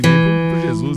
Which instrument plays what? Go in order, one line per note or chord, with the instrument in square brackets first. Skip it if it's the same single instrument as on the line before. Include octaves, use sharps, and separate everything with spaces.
[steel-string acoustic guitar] E3